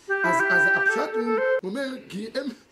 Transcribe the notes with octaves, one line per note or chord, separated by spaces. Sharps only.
G4
E4
G4
A4
A4
A4
C5